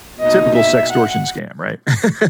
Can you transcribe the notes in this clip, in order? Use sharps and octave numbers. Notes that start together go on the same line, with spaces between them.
B2 A#3 D#4 D#5
E5
F#5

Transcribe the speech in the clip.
typical sextortion scam, right?